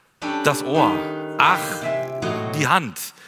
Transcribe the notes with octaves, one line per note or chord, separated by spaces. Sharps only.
G3 C#4 D4 A4
D#3 D#4 B4
G4 B4 F5 C6
C3 E5 G#5
A2 F#3 F#4 C#5 D#5 C6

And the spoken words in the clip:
das Ohr, ach, die Hand